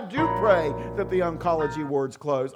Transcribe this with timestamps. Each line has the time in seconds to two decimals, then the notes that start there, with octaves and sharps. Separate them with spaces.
0.17 A#1 F#4 C#5 A#5 B5 A#6
1.58 A#5 D#6 F6 G6 A6